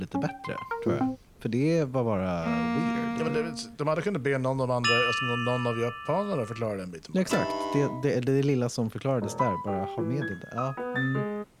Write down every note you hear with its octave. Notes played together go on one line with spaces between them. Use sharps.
C#4
G5
C6
C6
A#4
A#2
C4
A#3
D6 E6 A6 D#7 F7 F#7
G2 D#4 E5 A5 B5
E1
B5
G4
E3
G#6
D#6
B3
A6
G#3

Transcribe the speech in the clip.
lite bättre, tror jag. För det var bara weird. Ja, men det, de hade kunnat be någon av andra, alltså någon, av japanerna förklara den biten. Ja, exakt. Det, det, det lilla som förklarades där, bara ha med det. där. Ja, mm.